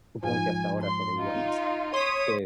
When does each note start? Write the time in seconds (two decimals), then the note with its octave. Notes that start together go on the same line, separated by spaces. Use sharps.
0.23 G#2 F3 G#5
0.80 C6
1.18 D#4 F4
1.94 C#5 C6 D#6 B6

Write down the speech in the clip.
supongo que hasta ahora será igual, que